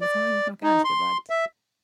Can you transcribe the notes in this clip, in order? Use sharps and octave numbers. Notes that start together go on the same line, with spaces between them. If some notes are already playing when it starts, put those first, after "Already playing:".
D5
D#4
C6
E5